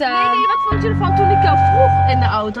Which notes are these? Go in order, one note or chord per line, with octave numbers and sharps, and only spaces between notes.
C#6
F#1 F2 C#4
G5